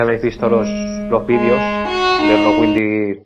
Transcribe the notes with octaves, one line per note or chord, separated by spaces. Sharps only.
G#3
G#3
F#4
D#4